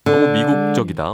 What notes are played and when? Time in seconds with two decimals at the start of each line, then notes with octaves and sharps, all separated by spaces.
0.06 D3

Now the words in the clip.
너무 미국적이다.